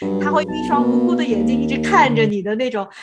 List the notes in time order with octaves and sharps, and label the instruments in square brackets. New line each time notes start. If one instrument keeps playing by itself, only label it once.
[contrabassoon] G2 [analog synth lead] F#3
[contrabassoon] B1 [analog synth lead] A5
[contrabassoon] B2 [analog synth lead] A#3
[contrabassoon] D#2
[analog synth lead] D3